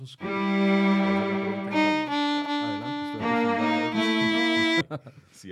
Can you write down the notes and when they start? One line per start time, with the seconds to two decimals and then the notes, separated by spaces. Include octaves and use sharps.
0.23 G3 E4
1.72 D#4
2.09 D4
2.47 D4
2.84 D4
3.22 A#3 D4
3.58 D#4
3.95 A3 E4
4.32 A#3